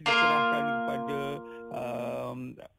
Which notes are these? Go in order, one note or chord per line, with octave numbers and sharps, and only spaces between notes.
A#3 F4 A#4